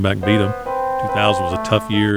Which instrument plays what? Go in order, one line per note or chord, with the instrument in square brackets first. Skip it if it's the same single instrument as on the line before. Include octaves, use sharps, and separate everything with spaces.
[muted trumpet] B3 [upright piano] C5
[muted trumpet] C4 [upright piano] B4
[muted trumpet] C4 [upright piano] B4
[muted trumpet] A3
[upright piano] A4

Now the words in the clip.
back and beat them. 2000 was a tough year,